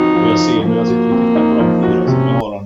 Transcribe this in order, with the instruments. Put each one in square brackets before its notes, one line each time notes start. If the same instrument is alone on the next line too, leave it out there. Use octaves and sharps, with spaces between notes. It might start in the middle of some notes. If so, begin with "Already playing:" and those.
Already playing: [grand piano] F3 C4 F#4 [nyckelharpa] D#4
[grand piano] F3
F3
[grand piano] F3 [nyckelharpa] A#3
[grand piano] F#4
C4
D#4
F3
F#4
[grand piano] C3 [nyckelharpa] C#4